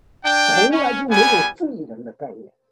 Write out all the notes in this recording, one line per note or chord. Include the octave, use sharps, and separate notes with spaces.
D4 G5
C#4
G3 B3 G#5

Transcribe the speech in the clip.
从来就没有罪人的概念，